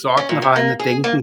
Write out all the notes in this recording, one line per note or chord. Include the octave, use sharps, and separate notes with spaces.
C#4
A#2
C3
A#3
G#4
A#3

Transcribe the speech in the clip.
sortenreine Denken